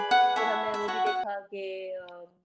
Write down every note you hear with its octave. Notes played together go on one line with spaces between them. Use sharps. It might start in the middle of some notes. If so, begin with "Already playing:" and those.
Already playing: G#4 B4 D5
F#5
E4 A4 C#5 E5
E5
F#4 C#5 F#5
F#5